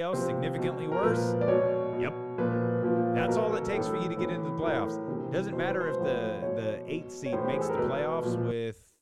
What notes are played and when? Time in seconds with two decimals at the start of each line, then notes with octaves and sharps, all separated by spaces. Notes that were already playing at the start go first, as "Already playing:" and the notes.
0.13 C3 F3 C5
0.58 B2
0.92 A#4
1.03 A#2 F3 B4
1.41 D5
1.48 B2 C#5
1.93 B2
2.38 A#2 F3 B4
2.82 A#2 F3
3.18 B4
3.27 B2 A#4
3.50 A4
3.73 A2 E3 A4
4.17 A2 E3
4.62 A2 E3 A#4
5.08 C3 E3
5.53 B2 C5
5.67 B4
5.81 C5
5.98 A2 F3
6.42 B2 C#5
6.88 B2
7.26 C#5
7.33 A2 E3 C5
7.45 G4
7.53 G#4
7.61 A4
7.69 A#4
7.77 B2 B4
8.23 A#2 F3